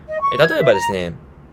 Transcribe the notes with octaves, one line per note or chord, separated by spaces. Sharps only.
D#5
C#6
G#6
E5
A#5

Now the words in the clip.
え例えばですね、